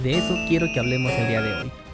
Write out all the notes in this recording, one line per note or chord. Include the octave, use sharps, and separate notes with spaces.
E3 A3 D4 F7
E7
D#7
D7
F2 C#3 F#3 D7
G#6
F6